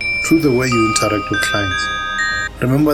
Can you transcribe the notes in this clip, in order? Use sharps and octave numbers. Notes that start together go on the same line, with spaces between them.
D7
D#6
G6
G#6
A#6